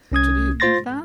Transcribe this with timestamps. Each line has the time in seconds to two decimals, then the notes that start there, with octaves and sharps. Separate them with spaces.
0.12 C2 C#4 D#6 G#6
0.60 F4 C5 C6 A6 A#6